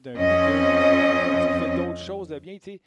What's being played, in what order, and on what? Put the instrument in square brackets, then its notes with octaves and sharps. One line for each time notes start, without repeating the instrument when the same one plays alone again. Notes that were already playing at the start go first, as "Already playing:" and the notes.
[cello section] F2 C4 C#4 D#5